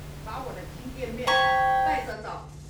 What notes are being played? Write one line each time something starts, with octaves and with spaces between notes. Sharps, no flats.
C5 G5 A#5 C#6 G#6 B6